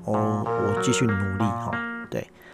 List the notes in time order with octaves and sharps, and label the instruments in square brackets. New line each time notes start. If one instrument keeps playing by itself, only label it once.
[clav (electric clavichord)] A#2
[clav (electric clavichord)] A#2 [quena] A#4
[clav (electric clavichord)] F#3
A#3
A#2
A#3